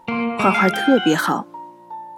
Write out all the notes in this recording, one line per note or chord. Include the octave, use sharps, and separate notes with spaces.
A#3
G#3
F5
G5
F#5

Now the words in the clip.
画画特别好。